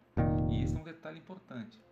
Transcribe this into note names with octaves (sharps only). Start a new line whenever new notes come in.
F1 A#2 D#3